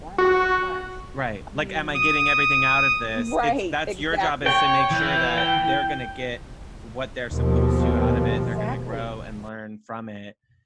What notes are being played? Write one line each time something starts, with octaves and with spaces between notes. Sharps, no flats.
F#4
D#6
C#5 G5
E3
G5
D#2 B2 F3